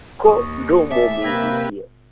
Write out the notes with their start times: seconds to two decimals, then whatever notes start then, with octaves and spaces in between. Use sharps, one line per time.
0.25 D#2 C#6 D#6
0.91 C#5 E5 G#5 A5 D6
1.23 C3 A#3 B4 G5 E6 G#6 A#6